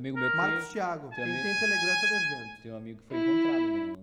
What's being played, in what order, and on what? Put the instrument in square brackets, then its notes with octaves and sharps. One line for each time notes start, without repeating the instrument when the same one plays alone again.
[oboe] A#4
[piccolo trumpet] G#5
[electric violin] E4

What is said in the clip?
amigo meu que Marcos foi... Thiago. tem um Quem ami- tem Telegram tá devendo. Tem um amigo que foi encontrado no...